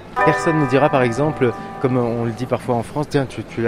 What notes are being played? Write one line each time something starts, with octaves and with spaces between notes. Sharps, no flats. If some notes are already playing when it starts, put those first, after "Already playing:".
B3 G4 D5